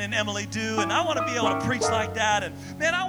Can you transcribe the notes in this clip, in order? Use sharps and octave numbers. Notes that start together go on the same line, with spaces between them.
E4 G#5 D6
E5 D#6
C#4 A#4 E5 G5 C#6 D6
A4 A#4 D#5 F5 F#5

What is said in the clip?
and Emily do, and I want to be able to preach like that, and man, I